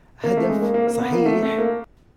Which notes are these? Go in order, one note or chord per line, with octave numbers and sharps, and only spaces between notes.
A#3
A3
G#3
A#3
A#3
A#3
B3
A#3
A3
A3
A#3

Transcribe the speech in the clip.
هدف صحيح